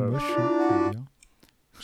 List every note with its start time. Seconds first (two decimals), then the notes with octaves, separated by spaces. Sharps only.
0.13 D4
0.29 F4
0.35 D4 E4
0.58 F#4
0.69 F4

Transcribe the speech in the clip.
moche, hein, faut le dire.